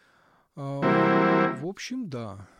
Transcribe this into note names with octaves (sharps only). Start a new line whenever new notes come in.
E3 F#3 G3 A#3 C4 E4